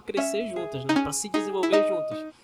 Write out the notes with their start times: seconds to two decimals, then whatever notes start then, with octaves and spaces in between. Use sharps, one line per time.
0.17 C#4 E5
0.56 G#4
0.89 D#4
0.95 C#4 G#5
1.34 D#4 G#4
1.63 E4
1.72 D#4 D#5
2.11 D#4